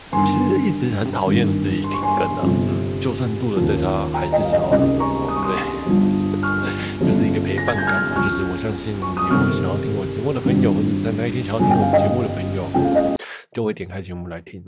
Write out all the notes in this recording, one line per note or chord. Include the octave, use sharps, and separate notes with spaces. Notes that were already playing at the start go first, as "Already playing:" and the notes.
G1 G2 D#3 G#5 C6
G#1 G2 D#3
C6
C#6
G#5 C6
G1 F2 C3 F3
D#2 C#3 F3
G5 A#5
D#5 G5
F5
D#5
C#2 C3 D#3 D#5
A#5 C#6
D#6
C#6
C6 D#6
G1 G2 F3
C#6 F6
G1 F2 C#3 F3
A#6
G#6
G6
F6 G#6
C#2 C#3 F3 C#6 F6
C#6
D#6
G1 F2 C3 D#3 C#6 F6
G#1 G2 F3
G1 F2 C#3 F3 G#5
G5
F5
D#5 G5
F1 F2 C#3 F3 G5
F5
D#5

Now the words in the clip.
其实一直很讨厌自己停更啊，嗯，就算录了再差，还是想要录了哦。对，就是一个陪伴感嘛。就是我相信有想要听我节目的朋友，或者在那一天想要听我节目的朋友，就会点开节目来听。